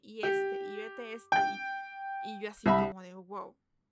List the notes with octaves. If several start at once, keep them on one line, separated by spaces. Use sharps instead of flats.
G4
G5 G6
C2 E5 B5